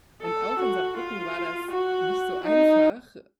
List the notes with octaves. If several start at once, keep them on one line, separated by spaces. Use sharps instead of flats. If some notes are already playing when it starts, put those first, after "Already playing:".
A4
F#4
F4
F#4
D#4